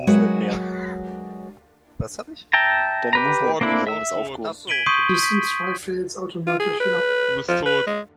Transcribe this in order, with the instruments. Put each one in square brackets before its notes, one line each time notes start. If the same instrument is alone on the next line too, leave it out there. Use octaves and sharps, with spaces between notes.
[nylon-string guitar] F#3 G#3 F#4 A#4 B4
[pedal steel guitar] E5 G5 A5 A#5
G4 B4 A#5
A#3 C4 D4 E4 A4
E5 E6
[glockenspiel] G#6 B6 D7 D#7 F#7 G7
C6 C#6 D#6 G6 C7 D#7
B6
[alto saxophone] F4
G#4
B4
F3
B4
G#3